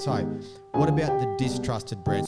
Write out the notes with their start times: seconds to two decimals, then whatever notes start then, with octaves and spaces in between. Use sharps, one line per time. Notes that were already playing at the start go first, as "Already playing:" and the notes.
Already playing: G4
0.08 G#2 D#3 G#3 B3
0.74 D2 D3 F3 G#4 G#5
1.08 G4 G5
1.40 C2 B2 G#3 B3
2.06 D#3 G#3 B3 G4 G5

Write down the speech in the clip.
So, what about the distrusted brands?